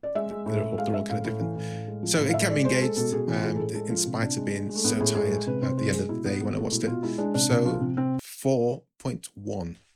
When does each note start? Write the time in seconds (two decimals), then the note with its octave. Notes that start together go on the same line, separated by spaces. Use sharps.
0.03 D5
0.15 G#3 E5
0.31 G#3
0.46 A2
0.62 A2
0.78 G#3 F5
0.93 G#3 E5
1.09 A2 F5
1.25 A2
1.41 E3
1.56 A2
1.71 A2
1.87 G#3
2.03 F3
2.18 A2
2.29 F5
2.34 A2 E5
2.49 G#3 D5
2.65 G#3 C5
2.81 G#3 A4
2.96 B2 A4
3.12 B2 G#4
3.28 E3
3.36 F4
3.43 A2 G#4
3.56 A4
3.59 A2 G#4
3.75 G#3 A4
3.90 F3 F4
4.05 C3 F4
4.21 C3 D4
4.37 G#3
4.53 G#3
4.69 G#3
4.75 A3
4.84 A2 B3
5.00 A2 G#4
5.15 G#3 G#4
5.32 G#3
5.46 C3 B4
5.62 C3 C5
5.78 G#3 C5
5.94 G#3 G#4
6.09 B2 E4
6.25 B2 B3
6.41 G#3 B3
6.56 G#3 A3
6.71 B2 E4
6.87 B2 F4
7.03 G#3 E4
7.18 G#3 D4
7.34 C3 D4
7.51 C3
7.65 F3 F4
7.81 C3
7.97 C3 C4